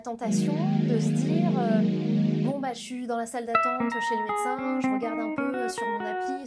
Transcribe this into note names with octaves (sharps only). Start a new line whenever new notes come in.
D#3 F#3 G#3 A#3
E5
A#3
A#5
G#4
C4
C4
D#4
C#4
F#4
A#4
F#4